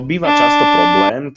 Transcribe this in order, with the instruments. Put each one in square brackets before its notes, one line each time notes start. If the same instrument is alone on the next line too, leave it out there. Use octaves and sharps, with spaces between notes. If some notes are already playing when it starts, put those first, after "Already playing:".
[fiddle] D4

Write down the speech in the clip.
býva často problém,